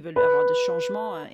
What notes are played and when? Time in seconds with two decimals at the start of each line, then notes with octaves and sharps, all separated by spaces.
0.16 B4